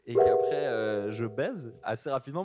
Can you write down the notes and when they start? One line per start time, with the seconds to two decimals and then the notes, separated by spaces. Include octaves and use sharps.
0.15 G4 G#4 A#4 B4 E5 F#5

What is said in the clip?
et qu'après euh, je baise assez rapidement